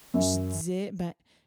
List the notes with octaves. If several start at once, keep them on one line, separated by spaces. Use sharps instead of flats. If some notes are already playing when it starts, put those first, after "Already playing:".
F#2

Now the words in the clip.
je disais, ben,